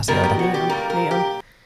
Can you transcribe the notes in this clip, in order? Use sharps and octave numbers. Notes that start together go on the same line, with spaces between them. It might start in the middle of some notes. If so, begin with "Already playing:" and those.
B2 G3 A#4
G4
F#4
G4
A#2 G3 A#4
A#4
G4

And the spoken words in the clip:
asioita. Niin on, niin on.